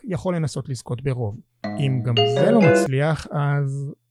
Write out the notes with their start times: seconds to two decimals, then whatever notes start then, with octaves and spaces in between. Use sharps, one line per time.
1.64 G#2 E5
2.17 G#4 F5
2.36 D2 F#3 G3 C#5
2.61 G3 E4 F4 B4 G#5 C7 E7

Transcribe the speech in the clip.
יכול לנסות לזכות ברוב. אם גם זה לא מצליח, אז